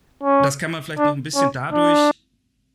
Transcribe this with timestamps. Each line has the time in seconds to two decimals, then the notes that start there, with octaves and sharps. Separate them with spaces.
0.23 C#4
0.98 D4
1.35 C#4
1.73 D4